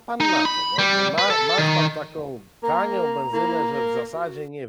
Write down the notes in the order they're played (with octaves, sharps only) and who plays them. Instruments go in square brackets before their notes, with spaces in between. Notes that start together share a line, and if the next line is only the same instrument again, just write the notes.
[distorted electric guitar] D#4
B5
G3
B4
A4
D#3
[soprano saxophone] A#3 [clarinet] A#4 [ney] A#5
[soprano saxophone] A#3 [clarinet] E4
[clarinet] A#4
F#4